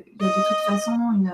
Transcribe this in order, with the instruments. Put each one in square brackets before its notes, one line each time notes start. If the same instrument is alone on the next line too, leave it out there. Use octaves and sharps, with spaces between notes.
[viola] D#5